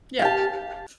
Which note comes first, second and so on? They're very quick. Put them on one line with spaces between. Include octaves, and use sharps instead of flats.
F5 G4 A5